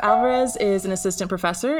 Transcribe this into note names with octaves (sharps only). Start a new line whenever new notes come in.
E5 F#5 A5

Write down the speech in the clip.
Alvarez is an assistant professor